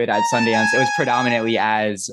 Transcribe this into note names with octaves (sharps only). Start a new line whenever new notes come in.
A#5
A5
G#5
G#5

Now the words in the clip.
it at Sundance, it was predominantly as